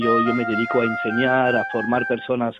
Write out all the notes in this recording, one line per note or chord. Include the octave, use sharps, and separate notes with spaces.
D#5
F5
F5
D#5
F5
G5
G5
G#5
G5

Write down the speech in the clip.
yo, yo me dedico a enseñar, a formar personas